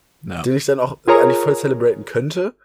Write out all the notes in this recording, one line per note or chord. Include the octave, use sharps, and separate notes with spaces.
F4 G#4 A#4 C#5 A#5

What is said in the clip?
Ja, den ich dann auch eigentlich voll celebraten könnte.